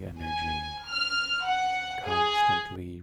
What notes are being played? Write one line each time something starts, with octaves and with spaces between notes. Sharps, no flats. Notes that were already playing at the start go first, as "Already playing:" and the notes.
G#5
F6
F#5
G#4